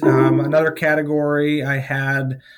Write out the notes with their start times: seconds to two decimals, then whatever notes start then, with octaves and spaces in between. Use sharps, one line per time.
0.03 D#4 E4 G4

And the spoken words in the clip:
Um, another category I had